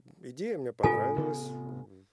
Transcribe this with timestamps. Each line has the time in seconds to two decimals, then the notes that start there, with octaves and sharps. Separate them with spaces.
0.83 G#2 C3 F4 A4 G#5
1.16 A1 C3 B3